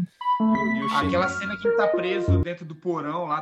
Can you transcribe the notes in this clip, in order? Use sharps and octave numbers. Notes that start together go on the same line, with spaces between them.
B5
A3
B6
C#6
F#2
F6
A#4
D#5
F4
F#2